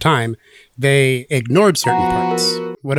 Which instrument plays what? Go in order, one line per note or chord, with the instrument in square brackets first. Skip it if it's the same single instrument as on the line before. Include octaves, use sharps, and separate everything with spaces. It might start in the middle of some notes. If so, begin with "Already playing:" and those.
[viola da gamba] F3 B3 F#4 [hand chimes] F#5 A#5
[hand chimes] A#4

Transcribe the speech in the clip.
time, they ignored certain parts. What